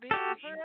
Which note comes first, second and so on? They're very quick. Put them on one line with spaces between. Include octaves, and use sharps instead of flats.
A4 G4 F#4